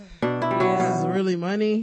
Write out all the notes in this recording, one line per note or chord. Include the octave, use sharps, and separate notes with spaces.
B2 D4
E4
G3
F#3 F#4
B2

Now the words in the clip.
Yeah. This is really money?